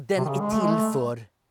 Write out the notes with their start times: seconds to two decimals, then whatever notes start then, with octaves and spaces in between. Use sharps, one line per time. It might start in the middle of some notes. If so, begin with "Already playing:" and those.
0.18 C3
0.25 D#3
0.29 C#3
0.41 G#3
0.53 A3
0.62 G#3
0.70 A3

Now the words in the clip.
den är till för